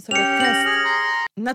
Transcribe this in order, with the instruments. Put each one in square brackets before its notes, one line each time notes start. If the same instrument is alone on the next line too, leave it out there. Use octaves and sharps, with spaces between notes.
[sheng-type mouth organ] C#4 G4 [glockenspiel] C#7 F7
[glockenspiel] A#6 F#7
[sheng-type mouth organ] G#4 F6
A#5 C6